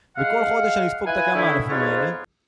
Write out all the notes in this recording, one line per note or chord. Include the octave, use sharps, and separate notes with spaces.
G#3 F5 F#5
E4 F4 B4 G#5
A2 D3 D#3 A3 E4
F2 G#2 B3 F4 C#5 A5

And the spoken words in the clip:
וכל חודש אני אספוג את הכמה אלפים האלה,